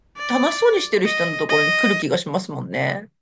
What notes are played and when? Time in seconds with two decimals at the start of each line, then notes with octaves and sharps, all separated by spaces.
0.17 D5
1.05 D#5
1.49 D#5